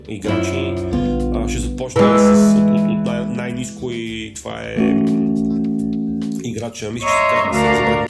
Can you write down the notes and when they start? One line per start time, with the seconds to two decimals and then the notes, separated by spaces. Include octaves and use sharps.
0.24 F#2 F3 D#4 E4
0.93 A#1 D3 G3 B3 F4
1.96 E3 G#3
4.76 E3 A3 C#4 F#4
7.02 C#5 D#5 E5 A#5 C6
7.49 D2 D3 F#4 A#4 D5 F5